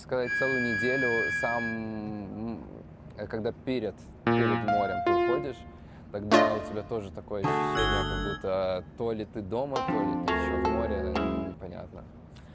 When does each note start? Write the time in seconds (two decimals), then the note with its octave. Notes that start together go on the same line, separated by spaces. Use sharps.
0.24 G#6 D7
4.27 A#2
4.68 F5
5.06 F4
6.31 A3 D4 F4 D#5
7.44 D3 A3 F#4 G#4
7.75 G1 E6 F#6 G#6 G7
9.76 C4
9.88 F2 F3 D4
10.28 D2 A3 F#4 G#4 A#4
10.65 A4
11.15 F#1 C#3 G#3 E4